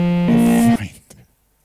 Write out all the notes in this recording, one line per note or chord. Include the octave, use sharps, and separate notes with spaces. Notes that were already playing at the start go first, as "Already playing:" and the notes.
Already playing: F3
A#3